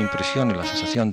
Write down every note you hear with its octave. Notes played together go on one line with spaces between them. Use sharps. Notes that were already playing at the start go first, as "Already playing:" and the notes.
Already playing: C#4
D#4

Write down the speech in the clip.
impresión y la sensación